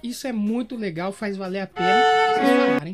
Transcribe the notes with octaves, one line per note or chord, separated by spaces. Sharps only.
A4 F#5
B3 C#4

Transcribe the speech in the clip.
Isso é muito legal, faz valer a pena vocês falarem